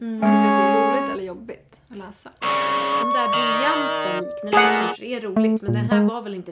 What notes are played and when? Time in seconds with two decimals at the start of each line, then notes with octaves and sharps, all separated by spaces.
0.23 G#3 C#4 G#4 C#5
2.42 C2 C#3 D5 C#6
3.33 D#3
4.53 A#2 A3 G#4 F#5
5.36 A3
5.68 A#2
5.92 G#3